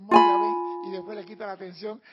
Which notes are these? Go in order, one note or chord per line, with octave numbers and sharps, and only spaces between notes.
F4 G#5 B5